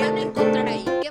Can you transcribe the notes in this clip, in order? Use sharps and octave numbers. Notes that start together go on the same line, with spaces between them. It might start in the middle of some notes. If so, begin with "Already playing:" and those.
Already playing: C3 D#3 A3 D4 A4
C3 D#3 A3 D4 A4
C4 F4